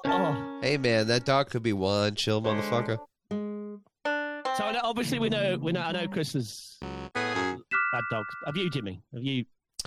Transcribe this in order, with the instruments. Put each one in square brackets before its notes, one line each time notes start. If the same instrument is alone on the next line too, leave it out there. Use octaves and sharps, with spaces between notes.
[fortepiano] C#4 A#4 A5
[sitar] D3 [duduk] G#3 [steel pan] C5 C#5
[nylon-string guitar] G#3
[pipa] D4
C4
[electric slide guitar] C#3 E3 A3 A#3
G3 C#5 A#5
[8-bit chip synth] C#2 F#3
[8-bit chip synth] A2 A3 D#6 [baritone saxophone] B3 [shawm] G#4
[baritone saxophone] F#2
[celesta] D6 F6 F#6 B6 E7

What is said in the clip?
oh. Hey man, that dog could be one chill motherfucker. So obviously we know, we know, I know Chris has had dogs. Have you, Jimmy? Have you,